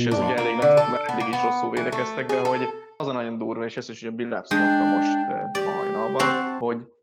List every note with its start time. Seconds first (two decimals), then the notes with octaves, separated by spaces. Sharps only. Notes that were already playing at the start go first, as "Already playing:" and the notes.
0.11 D4
0.38 A#3
0.62 D3
0.77 A4
1.09 B3
1.20 A#3
1.33 B3
1.77 E3
1.92 A3
2.29 G#4
2.45 A4
4.51 G#3 D4 G5
5.55 G4 D5
6.19 C4 F#4 C5 A5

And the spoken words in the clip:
Húha. ez ugye elég nagy, mert eddig is rosszul védekeztek, de hogy az a nagyon durva, és ezt is ugye Bill Labs mondta most eh, ma hajnalban, hogy